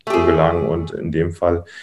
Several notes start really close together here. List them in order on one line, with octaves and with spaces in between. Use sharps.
A3 G4 G#4